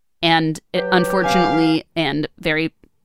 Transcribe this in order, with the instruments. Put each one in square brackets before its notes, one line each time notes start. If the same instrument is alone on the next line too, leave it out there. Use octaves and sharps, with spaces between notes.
[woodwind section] F#3 G4 [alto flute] B4
[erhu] F5 [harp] G#5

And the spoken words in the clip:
And it, unfortunately, and very